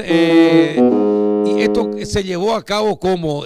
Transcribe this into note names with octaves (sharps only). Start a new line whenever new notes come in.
E3
E3
E3
B2
G#2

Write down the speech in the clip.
Eh, ¿Y esto se llevó a cabo como?